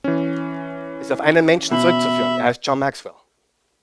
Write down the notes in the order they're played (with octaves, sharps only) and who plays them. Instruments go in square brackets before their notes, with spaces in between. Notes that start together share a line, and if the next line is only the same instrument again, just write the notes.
[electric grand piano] E3 C#4
[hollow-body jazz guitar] B2 [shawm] E5 [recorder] B5